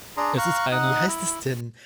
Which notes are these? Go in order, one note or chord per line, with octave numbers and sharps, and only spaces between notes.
D4 G#4 A#5 C6
F5 A#5 C#6 F#6
D#4 D#5 F#5
E4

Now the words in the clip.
es ist eine, Wie heißt es denn?